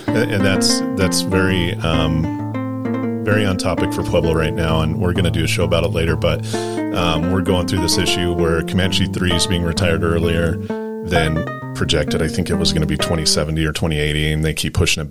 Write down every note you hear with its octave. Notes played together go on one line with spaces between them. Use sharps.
A2 D4
C4
A#3
C4
F3 C4
D4
A2
A2 C4
D4
A2
C4
A2 A#3
C4
A#3
A#3 C4
A2 D4
A3
A2
A2
A2
A2
A3 F4
D#4
F3 D4
D4
C4
G2 C4
D#4
A3
F4
F3
G2
A3 D#5
G2
A3
A3
C3 F5
D#5
D5
D#5
C3
A#3
G3
G3 D#5